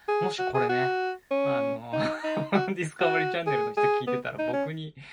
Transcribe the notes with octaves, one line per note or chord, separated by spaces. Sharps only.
G#4
F#4
G#4
F#4
C#4
D#4
D#4
F#4
F#4
G#4
G#4
B3
D#4
C#4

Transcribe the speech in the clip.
もしこれね、あのディスカバリーチャンネルの人聞いてたら僕に、